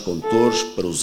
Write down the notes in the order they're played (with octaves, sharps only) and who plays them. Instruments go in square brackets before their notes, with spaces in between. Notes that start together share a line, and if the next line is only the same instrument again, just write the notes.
[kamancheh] A4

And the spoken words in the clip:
condutores para os